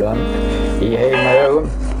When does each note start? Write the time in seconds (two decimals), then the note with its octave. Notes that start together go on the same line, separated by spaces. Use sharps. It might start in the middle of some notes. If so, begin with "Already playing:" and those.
0.12 G#3 A#3 D4
1.13 G#4 C#5 D5 G5 A5 B5 C6